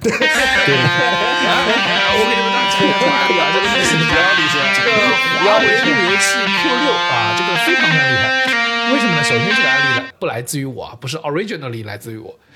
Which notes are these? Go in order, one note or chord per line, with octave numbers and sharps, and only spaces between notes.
D#4
A#3
C4
G3
F3
A#3
G3
F3
G3
A#3
C4
A#3
F3
D#3
F3
G3
C4
C4
A#3
G3
G3
F3
A#3
C4
D#4
C4
C4
A#3
C4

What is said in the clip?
对对对，哎哎我给你们大家讲一下怎么安利啊，这个东西是这遥样遥领先。这个华为路由器 Q 六啊，这个非常非常厉害。为什么呢？首先，这个案例来不来自于我啊，不是 originally 来自于我，